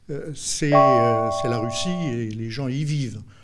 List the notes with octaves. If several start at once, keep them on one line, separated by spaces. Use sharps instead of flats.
D5 E5 G5 C#6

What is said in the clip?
c'est la Russie et les gens y vivent.